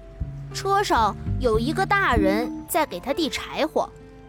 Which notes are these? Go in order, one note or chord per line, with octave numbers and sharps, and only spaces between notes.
C#3
D2
G1
D3 A#3
A#3 D#4